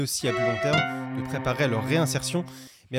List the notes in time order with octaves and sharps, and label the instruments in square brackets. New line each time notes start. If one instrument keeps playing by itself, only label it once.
[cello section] F#4 E5
[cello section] C3 [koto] F5 F#5